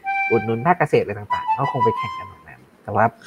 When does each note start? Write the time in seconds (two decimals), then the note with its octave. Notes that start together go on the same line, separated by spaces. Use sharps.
0.04 G5
1.31 B5
1.47 A5
1.62 B5
1.79 B5
1.95 C6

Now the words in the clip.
อุดหนุนภาคเกษตรอะไรต่างๆ ก็คงไปแข่งกันตรงนั้นแต่ว่า